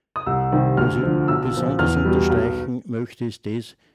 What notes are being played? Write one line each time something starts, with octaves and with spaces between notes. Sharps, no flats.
D#6
C2 E6
C3 D#3 G3
D2 F6
D3 F3
B1 E6
A#2 F3
E2 F6
B2 G3
B1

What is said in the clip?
Was ich besonders unterstreichen möchte, ist das,